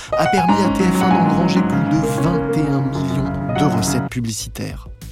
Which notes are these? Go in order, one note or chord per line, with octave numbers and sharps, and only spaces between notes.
D#5
F#5
G#5
G#2 A#5
C#4
F#3
F#3
F#5
G#2 G#5
G#2
F#3
G#2
C#3
C#3
A#3
C#4
A#3
A#3
C#3
C#3
F#2
F#2
C#3
C#3
D#5
F#3 F#5
F#2
C#3